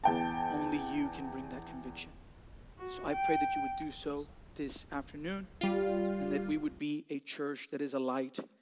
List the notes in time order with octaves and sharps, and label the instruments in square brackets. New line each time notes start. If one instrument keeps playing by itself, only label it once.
[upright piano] E2 G5 A5
[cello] F#4
G5
[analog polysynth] G3 F4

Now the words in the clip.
Only you can bring that conviction. So I pray that you would do so this afternoon and that we would be a church that is a light